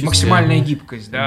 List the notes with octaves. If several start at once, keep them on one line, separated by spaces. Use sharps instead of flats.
F#2
A#2
B2